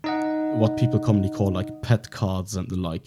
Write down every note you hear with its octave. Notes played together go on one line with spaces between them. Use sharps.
D#4 D#5 F#5